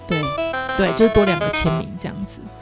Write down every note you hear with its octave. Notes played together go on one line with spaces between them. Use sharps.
A4
D5
E4
C4
C4
C3
A3
A3
F4
G#3
D#4
C3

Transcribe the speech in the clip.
对，对，就是多两个签名这样子，